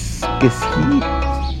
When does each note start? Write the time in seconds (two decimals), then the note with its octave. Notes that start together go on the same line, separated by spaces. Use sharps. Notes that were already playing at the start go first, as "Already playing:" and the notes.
0.22 B2 F#3 C#4 E4
0.42 F#4
0.62 B2 F#3 A3 A4
0.72 B4
0.82 A4
0.91 F#4
1.01 E3 C#4 E4
1.22 C#4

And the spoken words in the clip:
que sí